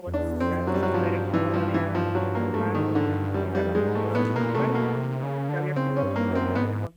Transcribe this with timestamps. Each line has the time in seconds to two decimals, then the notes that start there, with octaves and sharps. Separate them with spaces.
0.07 F2
0.13 E2 D4
0.40 F2 C4
0.67 F#2 F#3
0.74 G3
0.82 F#3
0.93 G2 F3
1.34 E3
1.54 F3
1.74 E3
1.95 F3
2.15 F#3
2.35 A#3
2.54 G2 A3
2.63 G#2
2.71 G2 D#3
2.82 G#2
2.95 D3
3.08 G2
3.34 F#2 G3
3.55 G3
3.61 F2
3.75 G#3
3.80 G2
3.88 G#2
3.95 A3
4.15 A2 B3
4.35 B2 A#3
4.42 A#2
4.55 C3 A3
4.68 B2
4.75 A#3
4.96 C3
5.23 C#3
5.49 D3
5.76 C#3 C4
5.96 C#4
6.03 G2
6.16 A#3
6.29 F#2
6.35 C4
6.55 G#2 B3